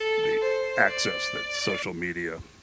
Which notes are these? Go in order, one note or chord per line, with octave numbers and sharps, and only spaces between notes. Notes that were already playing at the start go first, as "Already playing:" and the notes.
Already playing: A4
C5
D5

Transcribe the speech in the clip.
the access that social media